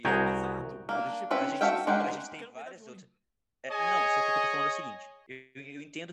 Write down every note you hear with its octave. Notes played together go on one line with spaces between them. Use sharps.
C2 F#4 G#4 G5 G#5 A#5
A#3 D4
C4 C#4 B4 E5
F#4 A4 E5 F5 G5
G#3 D#4 G4 A#4 F#5
G#4 C#5 D#5 G#5